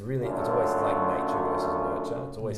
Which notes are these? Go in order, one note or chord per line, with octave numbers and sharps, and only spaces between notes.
F#2 D3 A3 C#4 F4